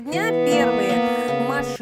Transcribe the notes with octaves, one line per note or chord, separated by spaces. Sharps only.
E3 B3
A#3
A#3
C#3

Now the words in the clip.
дня, первые машины,